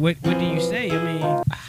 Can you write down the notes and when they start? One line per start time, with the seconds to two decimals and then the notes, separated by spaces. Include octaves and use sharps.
0.24 E3 F3 C4
0.49 B4 D6
0.90 E4 G#4
1.21 C#2 D#4 F4